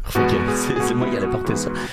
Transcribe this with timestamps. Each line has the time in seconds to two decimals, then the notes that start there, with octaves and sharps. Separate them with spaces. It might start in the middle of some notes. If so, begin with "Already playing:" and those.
0.15 E2 B2 G#3 B3 F#4
0.48 G#4
0.76 G#4
0.80 B2 G#3 B3 F#4
1.01 E4
1.23 F#4
1.44 G#2 E3 G#3 B3